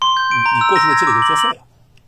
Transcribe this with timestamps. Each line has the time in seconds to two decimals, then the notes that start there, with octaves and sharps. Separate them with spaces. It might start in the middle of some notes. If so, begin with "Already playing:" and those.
0.02 C6
0.17 G6
0.31 D7
0.46 A#5
0.61 E6
0.76 A#6
0.91 G#6
1.07 D6
1.22 F#7
1.39 F#7